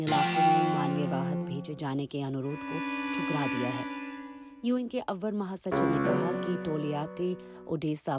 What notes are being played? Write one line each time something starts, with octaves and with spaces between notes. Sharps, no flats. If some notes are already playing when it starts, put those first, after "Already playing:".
F3 G5
C#4 D4 B4
C#2 C#3
F#3 B3 D5